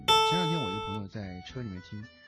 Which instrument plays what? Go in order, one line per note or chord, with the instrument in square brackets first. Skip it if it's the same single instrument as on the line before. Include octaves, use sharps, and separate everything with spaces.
[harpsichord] A4